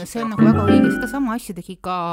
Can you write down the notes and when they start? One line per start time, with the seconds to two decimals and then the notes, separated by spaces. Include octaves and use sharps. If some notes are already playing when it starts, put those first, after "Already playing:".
0.23 C#6
0.38 D3 A3 A#3 E4
0.53 F#2 G#4 E6
0.68 G3 A3 C4 D4 F4 G4
0.84 F#6